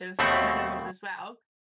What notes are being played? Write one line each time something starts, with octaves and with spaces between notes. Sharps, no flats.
D#2 B2 A3 C4 E5 F#5